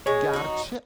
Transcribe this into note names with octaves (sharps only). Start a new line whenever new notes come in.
G#3 C#5
D#4 F#4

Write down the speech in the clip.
گرچه